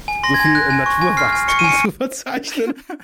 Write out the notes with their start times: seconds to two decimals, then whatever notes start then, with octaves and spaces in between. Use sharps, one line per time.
0.08 G#5
0.23 C6 A#6
0.34 G#6
0.40 G#5
0.45 A#6
0.55 F#6
0.70 G#5
0.86 C#6
1.01 G#5
1.17 F6 C7
1.33 G#5
1.48 C#6 C#7
1.59 D#7
1.64 G#5 C#7